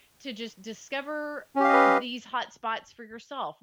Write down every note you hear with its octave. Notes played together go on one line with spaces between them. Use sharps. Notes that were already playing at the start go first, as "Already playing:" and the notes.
C#4 G4 B4 D#5 F5